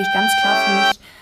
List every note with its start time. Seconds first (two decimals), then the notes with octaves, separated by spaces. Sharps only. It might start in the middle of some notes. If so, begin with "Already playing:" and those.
Already playing: G5
0.43 A3 C#4 E4 G4